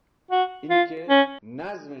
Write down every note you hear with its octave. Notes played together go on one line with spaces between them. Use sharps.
F#4
F4
C#4